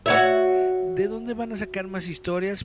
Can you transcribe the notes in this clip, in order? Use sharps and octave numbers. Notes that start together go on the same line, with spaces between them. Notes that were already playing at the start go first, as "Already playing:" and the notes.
F#4 C#5 E5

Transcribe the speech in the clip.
Bueno, ¿de dónde van a sacar más historias?